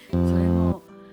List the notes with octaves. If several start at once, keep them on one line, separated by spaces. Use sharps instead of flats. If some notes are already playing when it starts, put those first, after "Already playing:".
F2